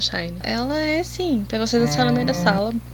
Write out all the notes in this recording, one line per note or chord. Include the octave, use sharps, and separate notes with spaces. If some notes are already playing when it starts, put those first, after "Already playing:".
D3
F3